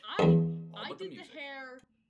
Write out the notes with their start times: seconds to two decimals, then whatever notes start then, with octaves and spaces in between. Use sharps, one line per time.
0.19 E2 G2